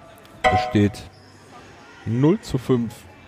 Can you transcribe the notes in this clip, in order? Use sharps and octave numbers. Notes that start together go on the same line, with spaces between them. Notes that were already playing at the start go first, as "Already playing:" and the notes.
B4 D#5 E5 F#5 C6